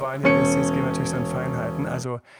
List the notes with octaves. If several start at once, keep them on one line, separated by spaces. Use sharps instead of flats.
E1 C#4 C#7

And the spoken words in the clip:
wollen ja, jetzt, jetzt gehen wir natürlich so in Feinheiten. Also